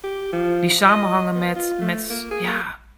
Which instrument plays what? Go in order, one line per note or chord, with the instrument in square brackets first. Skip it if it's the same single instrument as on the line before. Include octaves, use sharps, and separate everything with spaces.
[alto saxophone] G4
F3
D#5
B3
F4
A3
A#3
G#4
A#3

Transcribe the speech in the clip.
Die samenhangen met, met ja,